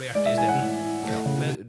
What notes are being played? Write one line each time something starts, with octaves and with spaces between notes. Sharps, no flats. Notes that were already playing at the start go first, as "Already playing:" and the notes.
G#3 D5
E5
E3 G#5
F#5
A2
A2
A3
C#3